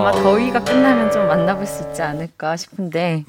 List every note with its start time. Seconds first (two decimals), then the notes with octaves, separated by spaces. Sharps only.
0.13 G2 C#3 F#4 G4
0.66 D3 C#4 D#4 D5